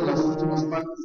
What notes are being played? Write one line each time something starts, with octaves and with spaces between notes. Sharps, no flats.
A3
F#3
C#4
D#3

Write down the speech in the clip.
las últimas partes